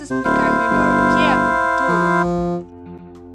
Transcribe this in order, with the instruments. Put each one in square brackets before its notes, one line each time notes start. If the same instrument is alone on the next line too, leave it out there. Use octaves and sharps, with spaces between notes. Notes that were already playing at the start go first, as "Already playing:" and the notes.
[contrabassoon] C3 [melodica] C5
[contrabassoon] D1 [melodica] E4 C5 F5
[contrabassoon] G1
F3